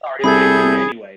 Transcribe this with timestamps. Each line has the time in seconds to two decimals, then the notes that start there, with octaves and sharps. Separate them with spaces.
0.24 C2 G#4 A4 E5 B5 D#6 G6 G#6